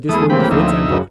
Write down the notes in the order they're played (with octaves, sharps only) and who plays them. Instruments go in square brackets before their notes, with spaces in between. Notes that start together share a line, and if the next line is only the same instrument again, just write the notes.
[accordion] E2 E4 [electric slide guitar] E3 G#3 G#4 [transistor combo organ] A3 D#6
[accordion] A2 A#3 C4 [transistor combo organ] G4 B5
[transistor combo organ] D2 D#4 E5 [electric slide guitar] F3
[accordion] F#2 C#3 [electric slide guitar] F#4